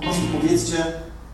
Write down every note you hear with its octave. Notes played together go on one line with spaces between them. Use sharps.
D#4
F3
A#2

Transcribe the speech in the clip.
prostu powiedzcie,